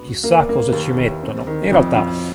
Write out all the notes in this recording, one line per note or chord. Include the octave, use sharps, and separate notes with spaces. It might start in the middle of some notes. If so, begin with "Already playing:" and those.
A#3
A#3
D#2
D#2
C4
D#3
F2
F2